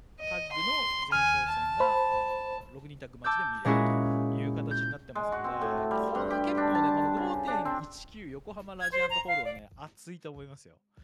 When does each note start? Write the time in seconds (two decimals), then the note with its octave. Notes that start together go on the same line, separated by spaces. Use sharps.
0.20 D#5
0.52 C6
1.12 D#2 G#5 F6
1.50 A5
1.80 C5 B5
3.24 A5 D6 E6 G6
3.65 A#2 G#3 C#4 E4 F#4 G#4
4.71 G6
5.15 G#3
5.32 F#4
5.44 C4
5.61 A2
5.91 G3
6.15 G2
6.30 G4
6.57 D4
6.75 A5
7.17 C#3
7.47 D4
7.65 C4
8.81 G#6
8.92 C5
9.10 A#5
9.27 F5
9.44 D5